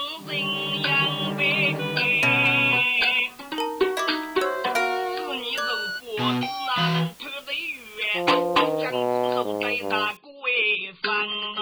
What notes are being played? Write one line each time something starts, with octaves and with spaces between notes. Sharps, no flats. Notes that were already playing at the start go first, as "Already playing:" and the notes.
D3 D#3 G3
B4
B2 C#4
A#4 A5 A#5
E4 D#5 D6
C5 C#5 E6 G#6
F#4 A#4 F5 F6 A#6 D7
D5 D6 F#6 G#6
B2
G5
E3 F5
F3
D#3
B2
G#2
G2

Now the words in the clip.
人养呗，肉不子哪能脱得远？将骨肉带大哥为放